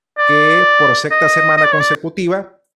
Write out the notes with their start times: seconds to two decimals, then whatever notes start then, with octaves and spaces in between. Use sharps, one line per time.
0.18 D5
1.11 D#5
1.57 D#5
1.64 D5
1.72 C#5
1.80 D5